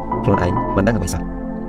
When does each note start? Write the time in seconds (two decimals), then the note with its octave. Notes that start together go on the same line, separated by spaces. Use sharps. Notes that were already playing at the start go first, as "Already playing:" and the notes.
Already playing: C#4 B5
0.11 B1 B5
0.34 B5
0.56 D#4 B5